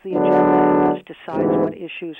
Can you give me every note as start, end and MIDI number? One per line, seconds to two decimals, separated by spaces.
0.14 0.92 50
0.14 0.92 54
0.14 0.92 56
0.14 0.92 59
0.14 0.92 62
1.33 1.64 38
1.33 1.64 44
1.33 1.64 48
1.33 1.64 52
1.33 1.64 59